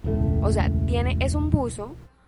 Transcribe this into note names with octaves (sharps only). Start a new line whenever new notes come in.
E1 C#2 A2 A3